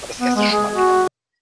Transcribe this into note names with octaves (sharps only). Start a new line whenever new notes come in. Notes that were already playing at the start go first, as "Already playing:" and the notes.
B3
G#3
G#4
F#4